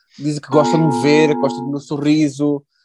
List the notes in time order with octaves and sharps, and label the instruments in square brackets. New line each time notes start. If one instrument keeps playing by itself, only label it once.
[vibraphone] B3 F4 A4 G#5 A#5